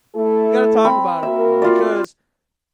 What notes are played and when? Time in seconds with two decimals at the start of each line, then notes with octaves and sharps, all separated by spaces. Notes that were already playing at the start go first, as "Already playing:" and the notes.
0.15 A3 E4 A4
0.85 C4 B5
1.23 A#3 F#4 A#4 E5
1.62 F4 D5